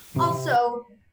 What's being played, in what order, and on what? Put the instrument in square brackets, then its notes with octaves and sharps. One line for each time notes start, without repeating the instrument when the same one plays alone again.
[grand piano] C3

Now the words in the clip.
Also,